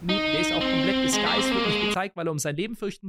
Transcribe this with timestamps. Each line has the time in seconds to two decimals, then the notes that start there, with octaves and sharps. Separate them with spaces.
0.09 D#4
0.61 C4
1.13 G#3
1.26 A#3
1.39 C4
1.51 A#3
1.65 G#3